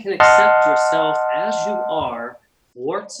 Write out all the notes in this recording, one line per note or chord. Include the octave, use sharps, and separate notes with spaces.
D#5 F#5 A5 C6 D#6 F6